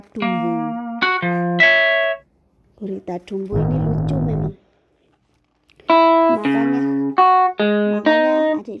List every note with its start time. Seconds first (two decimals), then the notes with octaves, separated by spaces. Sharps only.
0.22 A#3
1.03 F#4
1.22 F3
1.60 C#5 E5
3.52 G1 A2 C3 D#3
5.90 E4
6.45 C#3
7.18 F#4
7.60 G#3
8.06 D#4